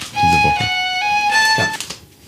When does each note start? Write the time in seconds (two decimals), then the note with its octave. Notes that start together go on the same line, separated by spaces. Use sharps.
0.14 G#5
0.57 F#5
1.01 G#5
1.30 A5